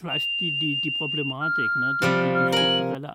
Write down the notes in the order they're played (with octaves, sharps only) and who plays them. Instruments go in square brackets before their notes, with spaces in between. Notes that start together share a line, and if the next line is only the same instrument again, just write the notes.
[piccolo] F7
F6
[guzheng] C3 F3 G3
[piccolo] F6
[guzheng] A#4 G#5 [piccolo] F#7